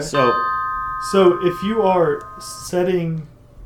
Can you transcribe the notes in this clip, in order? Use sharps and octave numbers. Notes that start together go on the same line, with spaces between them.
C6 D#6 G6 A6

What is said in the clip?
So So if you are setting